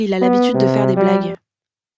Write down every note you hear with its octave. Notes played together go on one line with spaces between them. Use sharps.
B3
C3
G3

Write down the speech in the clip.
il a l'habitude de faire des blagues.